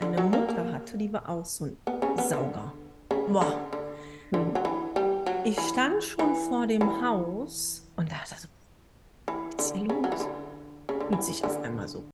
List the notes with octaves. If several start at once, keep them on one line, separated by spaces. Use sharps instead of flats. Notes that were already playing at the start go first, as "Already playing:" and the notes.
D3
F#3
A#3
A#3
B3
C#3 C#4
B3
D3
C#3
D3
D3
D3
F#3
E3
G3
F#3
E3
E3
E3
E3
D3
C#3
F#3
E3
D3
C#3
D3
E3
D3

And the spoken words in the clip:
eine Mutter hatte, die war auch so ein Sauger. Boah. Mhm. Ich stand schon vor dem Haus und dachte so, was ist hier los? Fühlt sich auf einmal so